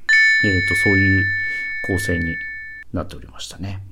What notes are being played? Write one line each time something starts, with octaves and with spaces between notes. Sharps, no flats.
A6 C#7